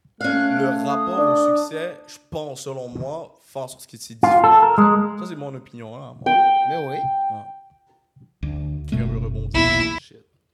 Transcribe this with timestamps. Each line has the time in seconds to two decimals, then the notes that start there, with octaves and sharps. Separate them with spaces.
0.21 A3 C#4 F5 F#6
0.89 D#6
1.17 D4
4.23 F4
4.44 A4
4.63 A#4
4.78 G#3
6.26 G5
8.43 D2
8.92 F#1 B2 A3
9.54 B1 E2 A#2 E4